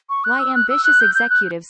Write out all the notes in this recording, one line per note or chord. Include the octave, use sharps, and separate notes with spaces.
C#6
F#6
E6
F#6
E6
F#6
G6
G6
F#6